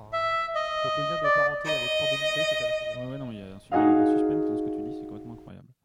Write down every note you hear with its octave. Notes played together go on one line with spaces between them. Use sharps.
E5
D#5
D5
D#5
D#4 F#4 G#4 D#5 F5